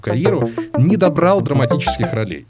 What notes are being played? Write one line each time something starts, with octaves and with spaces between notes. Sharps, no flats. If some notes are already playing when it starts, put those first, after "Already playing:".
F3
A#2 G4 A#4
A#2
E4
D4
A#2
D4
A#2
A#2
A#2
D5
F3 A4 C5
C2 E5 G5
F3 E5 G5